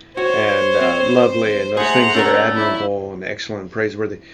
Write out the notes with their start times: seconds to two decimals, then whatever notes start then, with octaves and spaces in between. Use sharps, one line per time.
0.17 F#4 C5 C#5
0.80 C4
1.77 A3 G#4 C5 F#5 A#5
2.15 A3 C#4 D4 A#4
2.55 E4 E5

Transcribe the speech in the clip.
and uh, lovely and those things that are admirable and excellent and praiseworthy.